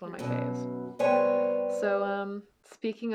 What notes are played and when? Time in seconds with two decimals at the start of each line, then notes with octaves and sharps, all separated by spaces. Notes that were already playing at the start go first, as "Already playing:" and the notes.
0.19 F#2 B2
0.99 C3 G3 B3 C5 C#5 G#5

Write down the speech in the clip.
one of my faves. So um speaking